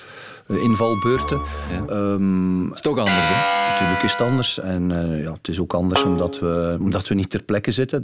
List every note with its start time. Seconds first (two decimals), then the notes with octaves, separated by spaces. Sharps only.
0.53 C#6
1.15 D2
3.08 B4 F5
5.96 C#3